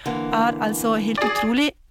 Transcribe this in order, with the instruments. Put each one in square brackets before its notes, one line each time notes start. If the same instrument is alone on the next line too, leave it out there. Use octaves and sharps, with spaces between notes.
[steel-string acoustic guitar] D3 E3 A#3
[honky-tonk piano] G#4 D5